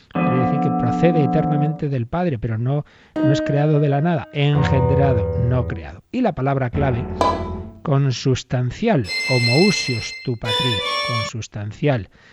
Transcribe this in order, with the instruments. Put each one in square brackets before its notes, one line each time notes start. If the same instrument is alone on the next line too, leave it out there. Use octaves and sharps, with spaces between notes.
[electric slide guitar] D3 F3 B3
[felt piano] D#4
[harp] E2 G2 A#5
[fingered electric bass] E1 F#2 A3
[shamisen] E4
[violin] C7 E7
B4 A6
D5 C#6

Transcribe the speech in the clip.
quiere decir que procede eternamente del Padre, pero no, no es creado de la nada. Engendrado, no creado. Y la palabra clave, consustancial, homoousios tu patri, consustancial.